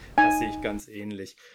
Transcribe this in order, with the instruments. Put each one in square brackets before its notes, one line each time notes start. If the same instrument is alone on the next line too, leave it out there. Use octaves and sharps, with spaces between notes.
[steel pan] D#4 G#5